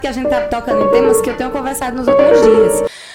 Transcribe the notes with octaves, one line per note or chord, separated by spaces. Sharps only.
D5
C#5
C#5
A#4
A4
C#5
D5
A#4
A4
A4